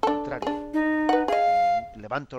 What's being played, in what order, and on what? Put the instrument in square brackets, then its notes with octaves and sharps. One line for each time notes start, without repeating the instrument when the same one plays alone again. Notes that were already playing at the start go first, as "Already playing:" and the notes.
[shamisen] D4 A4
D4 G#4
[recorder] D#4
[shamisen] B4 F#5
[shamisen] G#4 D#5 [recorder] F5